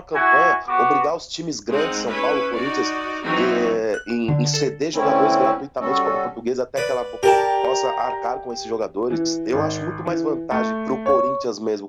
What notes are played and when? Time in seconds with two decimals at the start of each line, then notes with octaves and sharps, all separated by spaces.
0.14 E4 F#4 G#5
0.68 B3 F#4 D6
1.69 G#3 C4 D#4 F#5
2.08 C#4 E4 B4
2.54 D#4 F#4 D5
3.23 E3 F#3 C4 D#4 F#4
3.94 F#6
4.29 D3
4.54 A4
4.94 D3 E3 A3 C4 C#4 E4
5.80 G3 C#4 F#4 A4
6.77 B4 D5
7.23 G4 A#4 D5 A5 A#5
9.10 E3
9.53 G#1
10.06 E3
10.51 A3
11.06 C#5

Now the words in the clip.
campanha, obrigar os times grandes, São Paulo, Corinthians, eh, em, em, ceder jogadores gratuitamente para a portuguesa até que ela possa arcar com esses jogadores. Eu acho muito mais vantagem para o Corinthians mesmo.